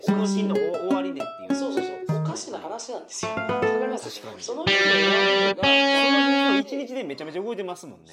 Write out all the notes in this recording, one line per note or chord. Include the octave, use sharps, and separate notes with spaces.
G3
G#4
E5
C#4
E5
C#4
F#4
D#3
A3
F5
B3
A4
G3
C#4